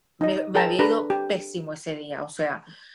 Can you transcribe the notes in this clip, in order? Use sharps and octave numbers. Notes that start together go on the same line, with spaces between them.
D#4 D#5
G#4 A#4 G5 A5 A#5
D4 A4 B4 A#5
G4